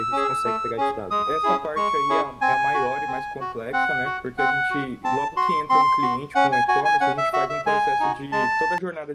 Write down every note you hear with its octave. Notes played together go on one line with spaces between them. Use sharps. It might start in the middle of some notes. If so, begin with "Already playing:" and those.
Already playing: E6
C#4 G#4
A3
C#4 G#4
G#3 D#6
C#4 E4 G#4
G#3 C#6
C#4 E4 G#4
C4 G#5
F#4
C4
F#4
C4 F#5
F#4
C4 F#5
F#4
C4 A5
F#4 C6
C4 C6
F#4
C#4 F#5
G#5
F#4 G#5
G#5
C#4 F#5
E5
F#4 E5
E5
G#3 G#5
D#4 F#4
G#3 A5